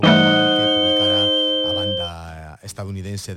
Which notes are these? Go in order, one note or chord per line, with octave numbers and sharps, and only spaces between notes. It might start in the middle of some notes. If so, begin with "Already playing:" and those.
E3 G3 A3 D#4 C5 F#5 G7